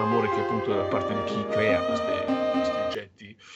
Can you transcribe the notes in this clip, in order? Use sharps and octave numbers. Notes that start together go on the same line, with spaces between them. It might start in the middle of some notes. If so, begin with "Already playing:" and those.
Already playing: G#4 C5
G4
F4
G4
D#4 D5
C4
A#3
G#3
A#3 D#5
C4
A#3
D4
C4 D#5
C4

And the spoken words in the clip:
amore che appunto è da parte di chi crea queste- questi oggetti